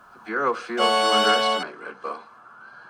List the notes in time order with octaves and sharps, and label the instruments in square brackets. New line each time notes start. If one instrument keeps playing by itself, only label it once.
[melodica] A3 C#5 [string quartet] F#5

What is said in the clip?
The Bureau feels you underestimate Redbow.